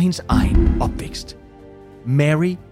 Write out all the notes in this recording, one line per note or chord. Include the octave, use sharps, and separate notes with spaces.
C4
D#4
E4
C#4